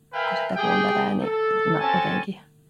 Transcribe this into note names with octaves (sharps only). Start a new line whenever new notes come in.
A#4 B4 E5 F5 G5 G#5
G4 G#4 G5
A4
C4 C#4 F#4 A4 G#5 A5